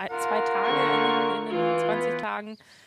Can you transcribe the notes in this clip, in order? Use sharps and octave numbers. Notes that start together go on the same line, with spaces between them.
F4 A#4 F#5
D3 C#6
E3 F4
B3